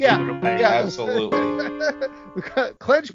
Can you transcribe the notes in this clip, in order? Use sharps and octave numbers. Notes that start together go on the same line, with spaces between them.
C#3 F4
F#3 F5
D4 G#4 C5 D5 C#6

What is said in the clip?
Yeah, give it away. yeah. Absolutely. clenched